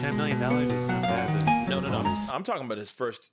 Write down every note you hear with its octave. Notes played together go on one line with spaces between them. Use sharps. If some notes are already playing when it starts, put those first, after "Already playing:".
Already playing: B2
G#3
B2
B3
B2
F#3 F#5
F#2 F5
F#5
D#3
A#3 G#5
F#3
F#2
G#3 A#5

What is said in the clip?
Ten million dollars is not bad. To, No, no, no. I'm. I'm talking about his first.